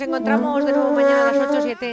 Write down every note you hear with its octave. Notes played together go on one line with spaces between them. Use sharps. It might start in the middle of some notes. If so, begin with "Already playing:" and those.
E4
A3
B3
C#4
D4
C#4
D4
C#4
D4
C#4
C#4
D4